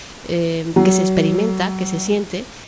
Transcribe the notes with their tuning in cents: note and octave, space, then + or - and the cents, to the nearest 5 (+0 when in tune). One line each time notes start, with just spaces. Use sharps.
F#3 +30